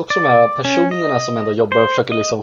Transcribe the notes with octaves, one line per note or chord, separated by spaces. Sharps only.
D5
C#4
D#5
C5
D#5